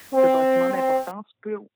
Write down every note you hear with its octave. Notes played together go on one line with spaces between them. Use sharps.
C4
C4